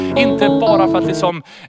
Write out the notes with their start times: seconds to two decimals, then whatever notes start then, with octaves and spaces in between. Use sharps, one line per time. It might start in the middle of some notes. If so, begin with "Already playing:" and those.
Already playing: F#2
0.11 F#1
0.16 C#4
0.29 A3
0.41 C#4
0.47 D#3
0.66 F#1 E4
0.84 A3
1.04 D#3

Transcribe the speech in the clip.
Inte bara för att liksom